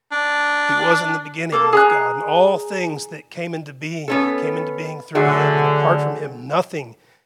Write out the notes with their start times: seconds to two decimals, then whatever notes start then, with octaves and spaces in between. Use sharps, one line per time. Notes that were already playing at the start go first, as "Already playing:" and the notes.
0.12 D4
1.52 A#3 A4
1.73 G#4 A#5 F#6
4.08 B3 C#4 A4
5.15 D3 F#3 A3 G#4